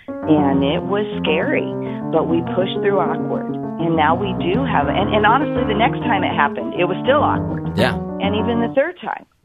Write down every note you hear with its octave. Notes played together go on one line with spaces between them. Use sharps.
C#4
G2
F#3
E2
F3
C3
G#3
F2
F#3
C3
G3
C3
A3
D3
F2
B2
A#3
C#3
G#3
D3
A#3
C#3
A#3
C#3
A3
D#3
F#2
B2
B1
C#3
E2
C3
D2
A2
G#3
D#3
C4
D2
F3
D#3
G2
C3
A3
G#3
E4
D3
A3
G2
G1
E2
D#3
E2
F#3
F#3
D4
F#2
F#3
D3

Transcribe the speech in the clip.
and it was scary, but we pushed through awkward. And now we do have, and, and honestly, the next time it happened, it was still awkward Yeah. and even the third time.